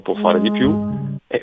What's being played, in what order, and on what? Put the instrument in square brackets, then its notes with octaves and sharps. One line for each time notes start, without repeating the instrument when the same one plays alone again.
[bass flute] G#3
[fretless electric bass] G#2
C#3 G3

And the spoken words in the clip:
può fare di più eh,